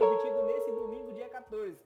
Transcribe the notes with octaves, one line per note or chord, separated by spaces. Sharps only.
A4 A#4 C#5